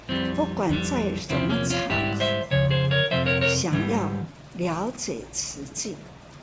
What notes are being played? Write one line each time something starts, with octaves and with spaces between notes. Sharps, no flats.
F2 E3 G3 C4
F2 E3 G3
E2 C3 F3 C4 E4
A#3 C#4
C#4 F4
G#2 E3 G3 E4 G4
C5 E5
F2 C#3 C#5
G#4 C5
A#4 C#5
F2 C3 F3 C5 E5
A#4 C#5
A#4 C#5
G#2 E3 G3